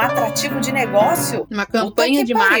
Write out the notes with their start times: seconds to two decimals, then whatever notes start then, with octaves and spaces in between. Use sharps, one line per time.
0.02 C#3 C#5
0.09 D5
0.17 C#3 C#5
0.35 D2
0.51 C#3
0.67 D2
0.84 B3
1.00 F#3 F5
1.17 C#3